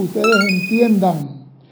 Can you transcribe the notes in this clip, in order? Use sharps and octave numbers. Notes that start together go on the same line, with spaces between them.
E6
F6
C#7
D#7